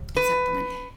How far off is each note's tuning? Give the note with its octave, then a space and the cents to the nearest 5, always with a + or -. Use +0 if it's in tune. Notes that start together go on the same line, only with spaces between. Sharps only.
B4 +15